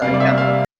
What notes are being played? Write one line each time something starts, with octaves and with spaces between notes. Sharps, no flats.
C3 G3 A#3 F5
D5
E5
F5